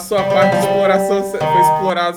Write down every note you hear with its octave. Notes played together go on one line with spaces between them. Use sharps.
G3
G3
G3
F3
G3
D#3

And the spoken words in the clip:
sua parte de exploração foi explorado